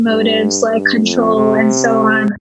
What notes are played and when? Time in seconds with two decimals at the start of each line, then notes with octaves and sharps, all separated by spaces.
0.08 G2
0.71 G2
1.03 F2
1.35 C3